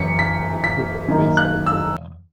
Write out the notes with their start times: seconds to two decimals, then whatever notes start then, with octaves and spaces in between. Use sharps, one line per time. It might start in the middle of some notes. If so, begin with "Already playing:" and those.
Already playing: F#1 F#2 E3 B6 C#7
0.19 B6
0.64 B6
1.08 F#2 D#3 A#3
1.37 F#6
1.66 E6